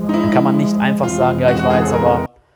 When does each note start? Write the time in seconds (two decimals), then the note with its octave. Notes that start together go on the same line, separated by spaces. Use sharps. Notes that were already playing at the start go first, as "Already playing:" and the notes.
Already playing: G#2 F3 G#3
0.09 D#4
0.14 E4
1.03 F2 C#3 E3 G#3 C4 F4
1.48 F#4
1.59 F#4
1.70 G#4
1.82 A4
1.94 A#4